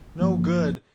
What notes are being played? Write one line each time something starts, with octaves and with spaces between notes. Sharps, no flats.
G2 F3 A#3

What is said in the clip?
No good.